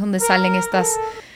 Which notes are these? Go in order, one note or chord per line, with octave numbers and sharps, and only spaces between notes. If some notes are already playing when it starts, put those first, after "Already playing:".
A#4
A4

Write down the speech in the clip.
donde salen estas,